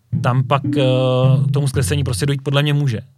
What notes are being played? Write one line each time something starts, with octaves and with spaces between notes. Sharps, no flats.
A#2 E3
B2 C#4 D4
C3 D#3
F#2 E3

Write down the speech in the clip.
tam pak eh, k tomu zkreslení prostě dojít podle mě může.